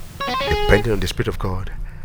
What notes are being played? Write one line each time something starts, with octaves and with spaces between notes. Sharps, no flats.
C#5
B3
C5
C#4
G#4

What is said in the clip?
depending on the Spirit of God